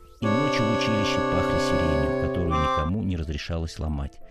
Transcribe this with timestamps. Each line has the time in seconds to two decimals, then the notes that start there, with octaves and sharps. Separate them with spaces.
0.23 C3 D4 C#5
2.51 C4 D6